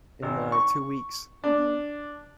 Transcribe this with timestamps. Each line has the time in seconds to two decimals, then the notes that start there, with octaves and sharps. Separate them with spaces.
0.23 G#1
0.52 C#6
1.44 D4